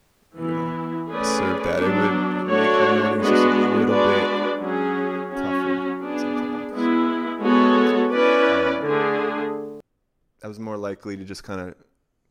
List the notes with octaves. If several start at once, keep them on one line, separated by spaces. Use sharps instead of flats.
E3 B3 E4
A3 C#4 G#4 B4 D5
F#3 B3 D4
A3 D4 F#4 C#5
G#3 B3 D4 F#4
G#3 D4 F#4 B4 D5
F#3 C#4 G#4
F#3 C#4 F#4
B3 D4 G#4
G#3 B3 E4
G#3 B3 F#4 A4 C#5
C#4 E4 B4 D5
D3 A3 D4 G#4